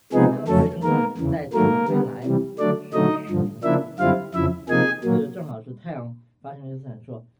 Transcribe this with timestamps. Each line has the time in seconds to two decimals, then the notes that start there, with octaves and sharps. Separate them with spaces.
0.13 C3 F3 G#3 B3 D#4 G#4
0.48 F2 C#3 F#3 A3 C#4 A4
0.83 D#3 G#3 A#3 B3 A#4
1.18 E2 C#3 E3
1.53 G#2 D#3 F#3 A3 A#3 A#4
1.88 D3 G3 B3
2.24 C3 E3 G3
2.59 D3 F#3 A3 D4 D5
2.93 D3 F#3 A3 D#4 D#5
3.29 G2 D3 F3
3.63 C#3 F3 A#3 D4 E4 E5
3.99 F#2 D3 G3 C4 E4 F4 F5
4.34 F2 C#3 F3 E4 E5
4.69 C3 F3 A#3 D#4 G#4 G#5
5.04 A#2 F#3 A#3